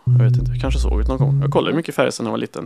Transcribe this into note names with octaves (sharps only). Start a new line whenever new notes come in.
B2
F1
A#1
C#3